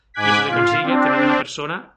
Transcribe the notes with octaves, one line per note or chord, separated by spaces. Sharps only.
G#2 G#5 D6 F#6 G#6 B6
F4 F5
C4 D4